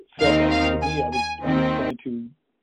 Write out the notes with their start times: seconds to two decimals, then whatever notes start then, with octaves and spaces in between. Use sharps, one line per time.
0.20 D#2 D#3 C4 D#4 F5
0.51 F5
0.82 G#5
1.13 G#5
1.43 D#2 D#3 C4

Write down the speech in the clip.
felt like for me I was I was trying to